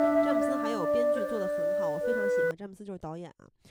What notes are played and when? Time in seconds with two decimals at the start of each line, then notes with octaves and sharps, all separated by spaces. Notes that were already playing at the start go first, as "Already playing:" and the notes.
Already playing: D4 E5
0.40 D5
1.15 C5
1.21 D5
2.02 B4